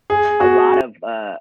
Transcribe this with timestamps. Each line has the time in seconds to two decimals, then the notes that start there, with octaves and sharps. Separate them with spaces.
0.10 G#4
0.40 F#4